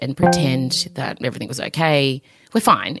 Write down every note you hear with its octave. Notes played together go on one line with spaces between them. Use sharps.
F3 G5